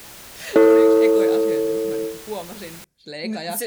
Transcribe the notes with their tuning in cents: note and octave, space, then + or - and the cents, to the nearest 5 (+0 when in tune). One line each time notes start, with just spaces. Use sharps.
E4 +0 A4 +20 C#5 -15